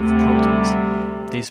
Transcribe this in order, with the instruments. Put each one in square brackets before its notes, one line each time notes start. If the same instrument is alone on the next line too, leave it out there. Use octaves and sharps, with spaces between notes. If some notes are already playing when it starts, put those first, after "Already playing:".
Already playing: [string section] D2 C3 G3